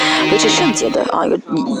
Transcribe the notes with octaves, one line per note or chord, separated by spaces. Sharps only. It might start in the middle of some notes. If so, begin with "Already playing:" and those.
Already playing: D#3